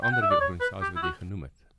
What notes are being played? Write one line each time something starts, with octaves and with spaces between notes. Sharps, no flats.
G5
F#5
E5
D5
C#5
B4
G4
E4
F#4